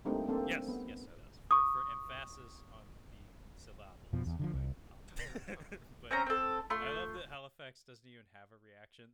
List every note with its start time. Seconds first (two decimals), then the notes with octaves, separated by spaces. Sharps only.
0.05 G3 A3 A#3 C4 D4 D#4
0.28 A#3 C4 D4 A4 C5
0.68 B3
1.51 C#6 D#6
4.13 F2 B2 F3
4.26 E2
4.39 D3 E3 F3
4.54 C2
6.11 C4 C#4 A#5
6.26 C4 A4
6.70 A3 F4 C6